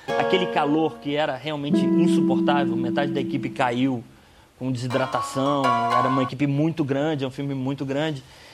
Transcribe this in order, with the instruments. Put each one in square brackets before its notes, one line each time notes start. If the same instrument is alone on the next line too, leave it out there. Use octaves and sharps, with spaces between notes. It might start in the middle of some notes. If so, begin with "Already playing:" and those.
[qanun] A#3 C#5 G#5
[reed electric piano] F#3 G#3 E4
[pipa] A#3 C4 D4 A#4
C#4
C#6
C#5 D5 F5 B5
C#5 F#5 G#5 C6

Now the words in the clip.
aquele calor que era realmente insuportável. Metade da equipe caiu com desidratação, era uma equipe muito grande, é um filme muito grande.